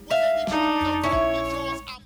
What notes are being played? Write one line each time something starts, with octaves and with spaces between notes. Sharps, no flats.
E5 F5
D4 D#4
C#4 E4 C#5